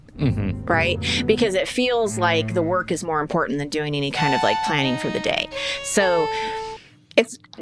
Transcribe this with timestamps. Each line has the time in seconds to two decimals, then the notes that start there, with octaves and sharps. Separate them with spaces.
0.15 G#1 D#2 C4
0.66 F1 G2 A#2 C#3 G3 A#3
0.97 D2 G2 D3 F#3 B3
2.07 A2
4.14 F#5 A5
4.82 D#4
5.51 C#5
5.99 A4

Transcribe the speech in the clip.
hmm right? Because it feels like the work is more important than doing any kind of like planning for the day. So it's